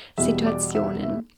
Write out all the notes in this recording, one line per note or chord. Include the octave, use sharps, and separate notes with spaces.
E2 B2 G3 E5 E6
D5 D6
E5 E6
E5 E6